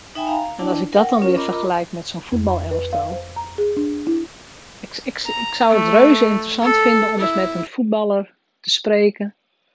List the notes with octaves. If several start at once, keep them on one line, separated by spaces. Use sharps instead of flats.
D#4 E5 G5 G#5 B5
F5 A#5
D4 E4 D5 G5 A5
A#4 F#5 G5
C#4 F4 A#4 C#5
F4 A#4 D#5 A#5 B5 D6
F2
B5
B4
F5
C5
A#5
G#4
D4
E4
A#5
A3
A4
E4